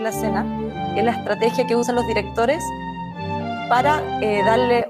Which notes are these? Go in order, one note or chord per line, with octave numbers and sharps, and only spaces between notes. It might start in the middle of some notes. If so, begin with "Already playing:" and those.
Already playing: G4
D2 D3 A3 D4
A4
G2 D3 F3 G5
C3 F3 C4 A5
D2 C3 G3 D4 A#5
A5
C2 C3 F3 A#5
G2 E3 G3 A#3 D4 A5
F5
E2 C3 G3 C4
G5
E2 C3 G3 C4 A#5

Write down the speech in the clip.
la escena, es la estrategia que usan los directores para eh, darle